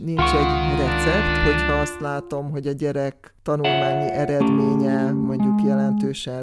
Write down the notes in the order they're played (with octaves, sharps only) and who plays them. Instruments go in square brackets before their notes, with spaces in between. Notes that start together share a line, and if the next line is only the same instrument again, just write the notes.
[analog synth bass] C#2 [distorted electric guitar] D#3 [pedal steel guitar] F4 F#5 C#6
[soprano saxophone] D4
[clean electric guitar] F4 C#5 E5 F#5
A3 C#4 G4
G#3